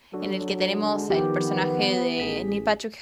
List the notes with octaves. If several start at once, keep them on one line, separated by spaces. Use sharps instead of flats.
F#3 D4 F#4 A4
D3 G#3
D#3 F3 B3 G4
A1 G#4 B6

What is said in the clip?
en el que tenemos al personaje de Neil Patrick